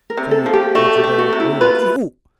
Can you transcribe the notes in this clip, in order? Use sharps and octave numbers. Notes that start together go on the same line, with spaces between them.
A#4
C3
A4
F3
G4
A3 F#4
G4
A3
F#4
C3
E4
F4 B4